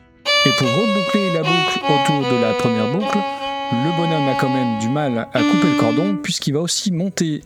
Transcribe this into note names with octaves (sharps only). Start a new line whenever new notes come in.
D5
C#5
F#4
C#4
B3
C#4
C#4
D4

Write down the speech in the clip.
Et pour reboucler la boucle autour de la première boucle, le bonhomme a quand même du mal à couper le cordon puisqu'il va aussi monter